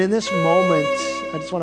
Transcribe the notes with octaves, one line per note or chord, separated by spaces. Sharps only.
C#5